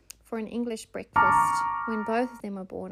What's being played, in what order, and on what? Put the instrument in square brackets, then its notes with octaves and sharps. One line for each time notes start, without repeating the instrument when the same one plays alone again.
[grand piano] A5 A#5 C#6 D6 F6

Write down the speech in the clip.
for an English breakfast when both of them were born.